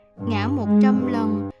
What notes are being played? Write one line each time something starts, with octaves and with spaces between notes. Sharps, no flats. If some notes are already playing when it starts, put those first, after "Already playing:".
G2
G#3
G2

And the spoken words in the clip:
Ngã một trăm lần,